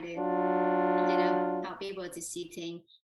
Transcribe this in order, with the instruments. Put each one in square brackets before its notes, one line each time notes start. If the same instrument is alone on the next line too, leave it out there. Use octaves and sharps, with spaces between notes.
[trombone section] F#3 D4 F4